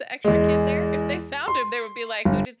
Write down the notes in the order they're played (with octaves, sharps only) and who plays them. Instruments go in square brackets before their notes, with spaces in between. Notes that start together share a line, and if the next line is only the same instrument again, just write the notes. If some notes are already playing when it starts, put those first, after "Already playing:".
[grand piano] E2 G#3
C6
G1